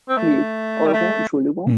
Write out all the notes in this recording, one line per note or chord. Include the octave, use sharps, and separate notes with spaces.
C4
A3
G3
A3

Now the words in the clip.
nee, Euro, Entschuldigung,